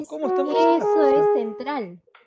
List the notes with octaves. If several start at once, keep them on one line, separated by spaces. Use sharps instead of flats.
F#4
A#4
G#4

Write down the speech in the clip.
Es- ¿Cómo estamos diciendo las Eso cosas? es central,